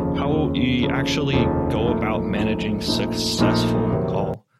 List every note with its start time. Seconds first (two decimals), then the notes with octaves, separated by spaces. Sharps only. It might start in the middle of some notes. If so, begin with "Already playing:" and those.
Already playing: F1 D#2 C#3 F3
0.31 F1 D#2 C#3 F3
0.82 F1 D#2 C#3 F3
1.33 F1 D#2 C#3 F3
1.84 A#1 A#2 A3 D#4
2.36 A#1 A#2 A3 D#4
2.88 A#1 A#2 A3 D#4
3.39 A#1 A#2 A3 D#4
3.91 F2 C3 D#3 F#3 A#3